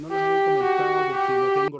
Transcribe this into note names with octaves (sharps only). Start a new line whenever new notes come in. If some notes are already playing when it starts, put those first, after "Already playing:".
G4
F#4
G4